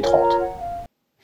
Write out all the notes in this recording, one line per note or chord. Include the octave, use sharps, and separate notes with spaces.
F4 A#4 C#5 G#5
A#5
F#5
F5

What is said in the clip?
30.